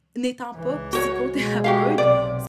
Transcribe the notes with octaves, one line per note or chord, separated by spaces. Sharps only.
C#2 E3
F#4 C#5
B2 G#3
F#4 G4 F5
B1 C3 D5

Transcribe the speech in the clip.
n'étant pas psychothérapeute, ce